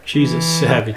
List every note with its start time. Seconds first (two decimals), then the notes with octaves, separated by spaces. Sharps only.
0.17 E3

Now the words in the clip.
she's a savage.